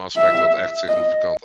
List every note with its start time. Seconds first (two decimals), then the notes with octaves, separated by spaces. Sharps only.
0.17 E5
0.88 D#5